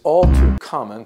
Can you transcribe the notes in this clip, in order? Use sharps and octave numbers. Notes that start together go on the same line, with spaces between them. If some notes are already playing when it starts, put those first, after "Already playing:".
C2